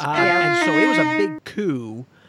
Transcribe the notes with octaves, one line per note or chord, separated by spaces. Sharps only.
F4
D#4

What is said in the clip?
Um, yeah. And so it was a big coup